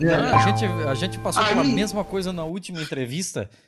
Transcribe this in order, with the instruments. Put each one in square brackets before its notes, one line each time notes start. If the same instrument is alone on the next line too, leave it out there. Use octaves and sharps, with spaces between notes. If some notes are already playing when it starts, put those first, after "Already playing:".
[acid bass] A2 [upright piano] G5 C6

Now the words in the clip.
É. a, gente, a gente passou Aí... pela mesma coisa na última entrevista